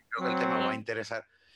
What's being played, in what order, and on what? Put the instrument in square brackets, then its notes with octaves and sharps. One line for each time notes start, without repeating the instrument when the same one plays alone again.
[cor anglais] F#3 [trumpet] C4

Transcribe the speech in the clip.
Creo que el tema os va a interesar.